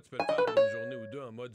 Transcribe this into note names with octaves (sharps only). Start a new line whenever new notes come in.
G#5
D#5
B4
A4
C#5